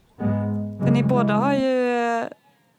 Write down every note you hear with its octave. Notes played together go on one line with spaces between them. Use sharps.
G#2 G#3 B3
F#2 C#3 E3 G#3
E3 G#3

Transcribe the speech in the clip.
För ni båda har ju